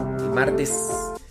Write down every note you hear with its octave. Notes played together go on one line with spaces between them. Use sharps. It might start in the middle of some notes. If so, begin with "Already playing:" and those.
Already playing: C2 C3
C3
C2
A3
F4
F4